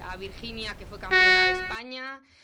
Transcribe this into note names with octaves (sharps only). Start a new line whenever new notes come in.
F#4